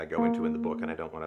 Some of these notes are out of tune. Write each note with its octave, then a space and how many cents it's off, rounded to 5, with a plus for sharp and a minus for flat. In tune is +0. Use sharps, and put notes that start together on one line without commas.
A#3 +0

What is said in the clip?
I go into in the book, and I don't want